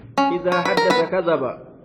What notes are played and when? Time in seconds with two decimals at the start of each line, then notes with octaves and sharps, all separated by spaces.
0.18 C#4
0.52 C#5
0.65 B4
0.77 A#4
0.90 B3 B4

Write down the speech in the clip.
idaa haddasa kazaba